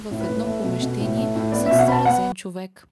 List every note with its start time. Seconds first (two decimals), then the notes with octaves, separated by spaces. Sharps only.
0.11 A2
0.21 B4
0.29 A2
0.47 A3
0.64 B2
0.82 B2
1.00 A2
1.17 A3
1.35 A2
1.52 B3 D5
1.66 B2 E5
1.79 F#5
1.87 B2 B5
1.92 A5
2.05 B3 F#5